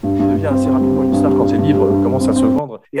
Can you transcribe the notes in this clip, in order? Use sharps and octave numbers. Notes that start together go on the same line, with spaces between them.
G2
G2
G2
C4
C4
G3
C4
G2
G3
G2
G2
G3
G2
G2
C4
C4